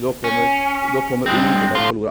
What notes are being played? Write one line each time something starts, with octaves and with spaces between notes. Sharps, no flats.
C#4
G2 G#3 C4
A2 F5 C6